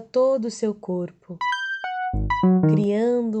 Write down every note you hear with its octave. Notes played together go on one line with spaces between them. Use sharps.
B5
G6
F#5
G#1
B5
F#3
D#3